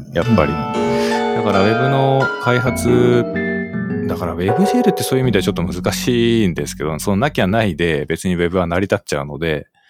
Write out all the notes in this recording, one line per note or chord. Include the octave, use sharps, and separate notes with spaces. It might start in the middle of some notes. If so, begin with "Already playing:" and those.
B3 D4 A4
A#2 G#4
F#5 A5
C2 E4 A4 D#5 F5 G5
D3 C#4 G#4 B5 F6
G#1 F2 G#3 A#3 E5 C#7
F3 A3 D4 D#4 G4
A#4 E5
F#2 F#3 A#3 G4 A6 C7
B2 F3 G3 A3
G#2 B3 G#4
G4 G#4 A#4 B4 C#5 F#5
F#1 F#3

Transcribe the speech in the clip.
やっぱり。だから Web の開発、だから WebGL ってそういう意味ではちょっと難しいんですけど、そのなきゃないで別に Web は成り立っちゃうので、